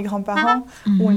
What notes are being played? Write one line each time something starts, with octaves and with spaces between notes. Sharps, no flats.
D#4
A4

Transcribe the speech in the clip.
grands-parents où on mhm.